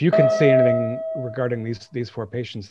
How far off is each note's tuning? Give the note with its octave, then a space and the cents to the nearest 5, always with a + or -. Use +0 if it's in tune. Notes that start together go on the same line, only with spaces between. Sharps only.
E5 -40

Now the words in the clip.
you can see anything regarding these these four patients